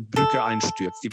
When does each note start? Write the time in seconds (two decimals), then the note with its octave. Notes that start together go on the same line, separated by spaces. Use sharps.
0.16 A4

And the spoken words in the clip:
Brücke einstürzt. Die